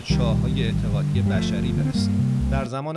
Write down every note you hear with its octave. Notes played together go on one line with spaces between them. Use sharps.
C2 D#3 G3
A#2
A1
A1
D3
G2
G3
G1 F3 A3
G1
D3 A#3
C4
G2 G3 A#3
C3
C2